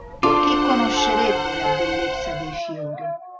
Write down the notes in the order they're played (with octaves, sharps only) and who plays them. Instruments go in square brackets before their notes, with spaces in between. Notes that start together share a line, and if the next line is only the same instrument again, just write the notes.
[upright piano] D4 A4 [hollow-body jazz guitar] F4 [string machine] C5 F#5 [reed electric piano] D6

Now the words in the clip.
chi conoscerebbe la bellezza dei fiori?